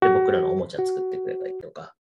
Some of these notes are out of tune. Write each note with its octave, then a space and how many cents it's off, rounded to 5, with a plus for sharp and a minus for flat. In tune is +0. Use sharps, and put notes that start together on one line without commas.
F#4 +30
F#4 +15